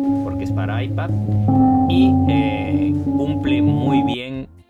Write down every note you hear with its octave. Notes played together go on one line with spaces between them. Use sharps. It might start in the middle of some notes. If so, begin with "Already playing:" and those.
Already playing: C#4
G#2
G#2
G#2
G#2
G#2
G#2
G#2
D3 C4
F#2
F#2 C4
D3
D3 C#4
F#2
F#2 D4
D3
D3 C#4
G2
G2 D4
D3
D3 C#4